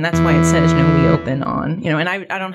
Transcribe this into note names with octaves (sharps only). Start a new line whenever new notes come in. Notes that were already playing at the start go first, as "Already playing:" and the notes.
E2 E3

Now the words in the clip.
That's why it says, you know, we open on, you know, and I, I don't